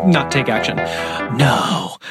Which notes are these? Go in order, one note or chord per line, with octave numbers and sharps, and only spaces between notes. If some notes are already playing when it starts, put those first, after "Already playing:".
Already playing: E2
E3 E4
F4
G3 E4
E2 F4
E2 F4
E3 E4
G3 D4
E2 C#4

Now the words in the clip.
to not take action. No.